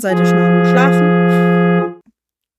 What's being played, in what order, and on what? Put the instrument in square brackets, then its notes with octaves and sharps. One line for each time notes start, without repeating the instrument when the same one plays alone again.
[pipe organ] F3 G#4